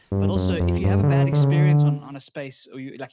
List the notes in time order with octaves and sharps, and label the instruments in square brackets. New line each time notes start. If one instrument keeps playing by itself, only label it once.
[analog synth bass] G2
F#2
F2
G2
D3
C#3
D3
C#3
D3